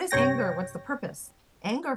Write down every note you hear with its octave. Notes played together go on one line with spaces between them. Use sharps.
G2 C3 C#5 G5 A#6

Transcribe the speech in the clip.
is anger? What's the purpose? Anger